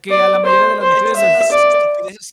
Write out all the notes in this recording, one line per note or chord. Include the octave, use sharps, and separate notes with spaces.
D5
C5
C5
E5
D5